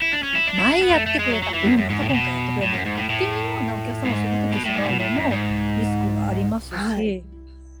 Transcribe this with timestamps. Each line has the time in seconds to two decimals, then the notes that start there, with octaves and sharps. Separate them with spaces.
0.02 E4
0.13 D4
0.23 C#4
0.35 E4
0.47 D4
0.58 E4
0.71 D4
0.83 B3
0.95 A3
1.06 A3
1.19 G#3
1.30 F#3
1.43 F#3
1.54 E3
1.66 F#2
1.78 F#2
1.90 G#2
2.02 A2
2.09 C#3
2.14 B2
2.62 A2
2.73 F#2
2.86 G#2
2.97 A2
3.10 A2
4.05 G#2
4.52 B2
4.65 A2
4.76 G#2
4.84 A2
4.89 B2
5.00 A2
5.16 F#2
5.32 G#2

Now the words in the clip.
前やってくれた、うん。また今回やってくれないのかっていうようなお客様を育ててしまうのもリスクがありますし、はい。